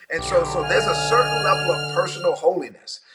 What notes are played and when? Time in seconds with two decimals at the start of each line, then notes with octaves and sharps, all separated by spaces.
0.18 B1 D3 G4
0.63 G#5 F6